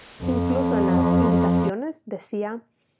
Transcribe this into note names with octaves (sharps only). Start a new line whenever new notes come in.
F2